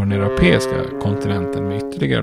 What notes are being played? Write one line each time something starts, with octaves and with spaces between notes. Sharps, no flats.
C3
C#3